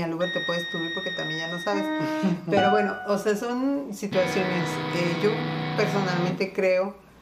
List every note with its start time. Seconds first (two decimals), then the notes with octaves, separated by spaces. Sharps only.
0.21 A#6
1.73 D#4
2.57 F#5
4.12 D#3 B3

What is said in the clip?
al Uber te puedes subir porque también ya no sabes. Pero bueno, o sea, son situaciones, eh, yo personalmente creo